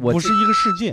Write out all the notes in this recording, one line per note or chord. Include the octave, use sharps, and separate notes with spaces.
E6